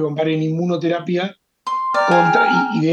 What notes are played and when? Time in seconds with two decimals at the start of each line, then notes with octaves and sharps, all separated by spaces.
1.67 C6
1.94 D5 G5 A#5 F6
2.11 G#4